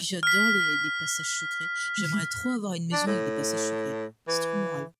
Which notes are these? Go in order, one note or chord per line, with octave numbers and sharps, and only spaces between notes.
F6 B6
D4
A2
E3